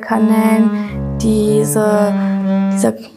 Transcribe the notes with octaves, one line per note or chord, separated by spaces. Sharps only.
G#3
C#2
D3
G3
G3